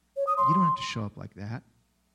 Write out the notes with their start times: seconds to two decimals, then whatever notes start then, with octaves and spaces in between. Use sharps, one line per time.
0.17 C#5
0.27 D#6
0.37 C6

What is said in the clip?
you don't have to show up like that.